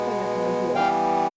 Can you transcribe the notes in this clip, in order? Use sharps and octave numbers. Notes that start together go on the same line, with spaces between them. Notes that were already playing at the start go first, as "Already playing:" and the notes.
Already playing: B2 G#3 B3
E3 G3 B3 F5 G5